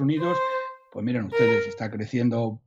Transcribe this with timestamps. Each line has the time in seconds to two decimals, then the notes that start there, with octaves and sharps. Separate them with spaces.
0.18 C5
1.33 A#4